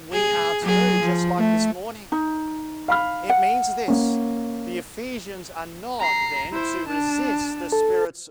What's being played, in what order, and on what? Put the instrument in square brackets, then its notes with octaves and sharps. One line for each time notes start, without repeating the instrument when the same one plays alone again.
[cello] G#4
F#3 G#4
F3
A3
[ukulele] D#4
[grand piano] F5 B5 F6
[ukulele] F#5
[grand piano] A#3 C#4
[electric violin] A#5 C7
E4 C5
D4 A5
[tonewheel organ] A4